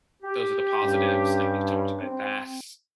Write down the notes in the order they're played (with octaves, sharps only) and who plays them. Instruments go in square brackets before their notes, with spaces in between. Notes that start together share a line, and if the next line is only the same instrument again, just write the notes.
[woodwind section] G4
[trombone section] G2 C#4
C4